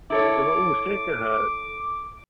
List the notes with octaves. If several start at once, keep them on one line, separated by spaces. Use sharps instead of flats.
E4 A4 C#5 D6